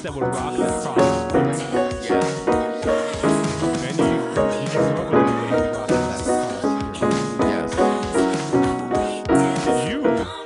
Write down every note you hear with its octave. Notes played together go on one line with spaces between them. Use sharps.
B2 F#3 B3
F#3 A#3 D#4
A#2 F#3 C#4 G#4 C#5
C#3 E3 B3 F#4 A#4
B3 F#4 C#5
F#3 C#4 F#4 A#4 D#5
A#3 D#4 F#4 B4 D#5
A#3 D#4 A#4 C#5
D#3 G#3 C#4 E4
E3 B3 E4
B2 A#3 C#4 E4
G#3 D#4 A#4 C#5
C#3 E3 G#3 D#4 A#4
A#2 G#3 C#4 G#4 B4
B3 D#4 A#4
F#3 B3 D#4
B3 D#4 F#4
G#3 C#4 G#4
A#2 G#3 C#4
G#3 B3 E4 B4 D#5
G#3 B3 F#4 C#5
F#3 C#4 E4 A#4
B2 F#3 C#4
G#3 D#4 F#4
C#3 F#3 C#4 E4 A#4
B3 D#4 F#4 A#4
A#3 E4 B4